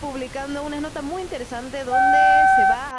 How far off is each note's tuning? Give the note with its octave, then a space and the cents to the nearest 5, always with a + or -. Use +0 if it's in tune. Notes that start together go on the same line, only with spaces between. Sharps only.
G5 -35